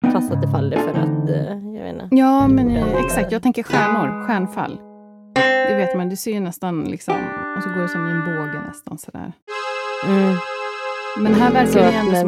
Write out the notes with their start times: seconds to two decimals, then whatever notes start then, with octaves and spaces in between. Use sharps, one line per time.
0.04 B3 D#4 D5 D#5 G5
0.28 G#2 C#3
0.76 D4 F4 A4 D5 F5 G#5
0.94 D3 E3 A3 C4 D#4
2.40 G#1 A#2 E3
2.67 E1 E2 G2 D4
2.82 F#3 F#4 C5
2.93 F4 C5 G#5 C6
3.10 F3 E5
3.70 G#3 B4
5.36 C4
7.10 D4 G4
9.47 G#4 C5 E6
11.25 F1 G#4
11.78 G#5 B5 C#6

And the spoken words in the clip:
Fast att det faller för att, eh, jag vet inte. Ja, men jorden, eh, exakt. eh, Jag tänker stjärnor, stjärnfall. Det vet man, det ser ju nästan liksom... Och så går det som i en båge nästan sådär. Mm. Men här verkar Så det ju ändå som